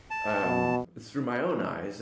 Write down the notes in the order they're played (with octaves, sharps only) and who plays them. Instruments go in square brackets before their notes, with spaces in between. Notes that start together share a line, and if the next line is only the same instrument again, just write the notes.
[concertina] A5
[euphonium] B2